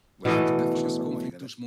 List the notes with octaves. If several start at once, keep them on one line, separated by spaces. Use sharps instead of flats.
B2 E3 A3 D#5